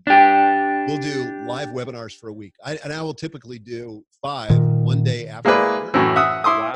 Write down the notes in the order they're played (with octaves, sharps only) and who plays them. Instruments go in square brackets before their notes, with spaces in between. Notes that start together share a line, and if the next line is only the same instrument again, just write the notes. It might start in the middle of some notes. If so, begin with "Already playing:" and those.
[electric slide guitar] D4 G4
[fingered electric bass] A#2 D#3
[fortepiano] G#3 A#3 E4 G#4 B4 D5
F#2 A2 E3
E5 F#5 D#6
E4 C6 D6 D#6